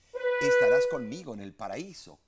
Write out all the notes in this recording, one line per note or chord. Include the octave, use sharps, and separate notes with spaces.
B4